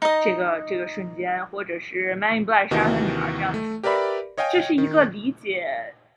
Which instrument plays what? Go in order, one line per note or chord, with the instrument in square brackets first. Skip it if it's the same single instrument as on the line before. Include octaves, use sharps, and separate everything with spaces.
[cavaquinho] D#4 D#5
[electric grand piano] D#2 C3 D#3 E3 F#4 D#5
A3
G4 A#4 B4 D5 E5 B5
C#5 D#5 F5 G5 G#5
D#3